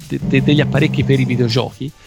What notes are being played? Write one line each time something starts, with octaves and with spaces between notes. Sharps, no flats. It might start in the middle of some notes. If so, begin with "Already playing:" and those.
C3 F3 G3 A3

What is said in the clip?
de- de- degli apparecchi per i videogiochi